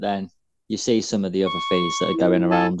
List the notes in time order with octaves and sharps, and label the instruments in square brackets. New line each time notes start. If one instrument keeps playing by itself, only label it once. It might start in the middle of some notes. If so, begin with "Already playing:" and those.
[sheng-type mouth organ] C#6
[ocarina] E4
[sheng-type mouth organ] A4 G#5 A5